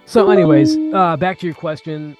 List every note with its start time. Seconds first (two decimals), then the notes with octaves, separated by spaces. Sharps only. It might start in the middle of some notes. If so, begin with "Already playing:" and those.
0.18 G4
0.27 F#4
0.36 D#5
0.45 D#4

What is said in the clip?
So, anyways, uh, back to your question.